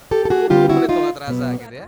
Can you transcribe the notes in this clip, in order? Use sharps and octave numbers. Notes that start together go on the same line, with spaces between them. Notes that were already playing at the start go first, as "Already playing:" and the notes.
G4 A4
A4
F#4 G#4
D3 G3 C4 F4 G4
E4 F#4
D#4 F4
B2 F#3 B3